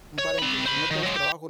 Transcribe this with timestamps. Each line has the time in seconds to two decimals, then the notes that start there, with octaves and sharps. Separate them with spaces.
0.19 C#5
0.39 C4 B5
0.66 C5 B5
0.91 D#3
1.03 F#3 G#3
1.16 G4